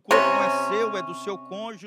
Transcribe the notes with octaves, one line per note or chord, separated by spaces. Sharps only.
C3 C#4